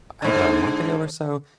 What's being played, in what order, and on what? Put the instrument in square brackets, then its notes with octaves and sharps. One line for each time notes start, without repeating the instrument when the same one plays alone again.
[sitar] G#2 D3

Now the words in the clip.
I think about a month ago or so,